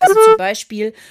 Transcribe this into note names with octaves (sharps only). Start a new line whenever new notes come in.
F#5
G4
A4